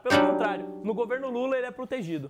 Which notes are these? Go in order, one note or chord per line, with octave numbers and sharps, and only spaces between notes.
F#3 G3 D4 D#4 G4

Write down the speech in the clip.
Pelo contrário, no governo Lula ele é protegido.